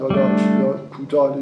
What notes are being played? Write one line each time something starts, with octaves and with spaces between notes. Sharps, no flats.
G3 A3 D4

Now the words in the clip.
حالا یا کوتاه